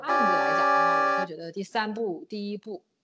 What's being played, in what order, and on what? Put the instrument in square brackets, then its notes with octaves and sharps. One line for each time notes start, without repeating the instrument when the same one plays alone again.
[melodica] C#4 G4 D5 G#5